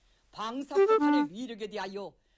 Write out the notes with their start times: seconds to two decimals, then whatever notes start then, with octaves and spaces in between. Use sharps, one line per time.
0.75 G4
0.87 A4
0.99 D4